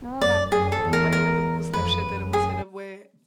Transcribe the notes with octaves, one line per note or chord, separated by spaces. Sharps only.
F#2 D5
F#2 G#4
A4
E2
A#4
A#4
F2 B4
F#2
G#4